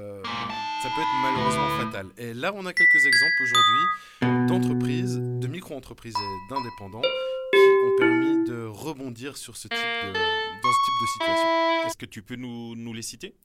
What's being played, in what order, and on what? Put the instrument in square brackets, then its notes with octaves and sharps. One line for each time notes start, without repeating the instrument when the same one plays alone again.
[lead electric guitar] G#3 A#3
D#4 A5
[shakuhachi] B5
[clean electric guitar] D2 E4 B4 [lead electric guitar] A2
[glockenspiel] B6
G#6
D#6
[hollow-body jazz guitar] B2
[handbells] B5
B5
C5
G4
E4
[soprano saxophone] A#3
A4
C#6
E4